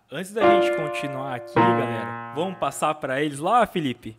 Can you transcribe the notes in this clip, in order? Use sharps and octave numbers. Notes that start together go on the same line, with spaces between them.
D4 F4
A#2